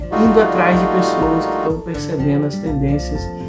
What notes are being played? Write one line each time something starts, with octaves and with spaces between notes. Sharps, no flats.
G3 A3 D#4 F4 F#4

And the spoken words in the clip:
indo atrás de pessoas que estão percebendo as tendências